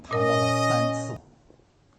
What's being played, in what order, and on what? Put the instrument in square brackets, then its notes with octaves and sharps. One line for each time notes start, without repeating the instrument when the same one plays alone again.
[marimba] A#2 A#4 [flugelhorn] C#4 [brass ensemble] D#5